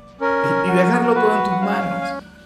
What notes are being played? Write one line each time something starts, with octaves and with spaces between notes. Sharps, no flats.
C#4 A#4
F#4
A#4
F#4 B4
F#5
C#4 F5
G#5